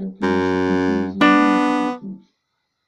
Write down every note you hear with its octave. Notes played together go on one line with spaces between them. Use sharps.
F#2
B3 D4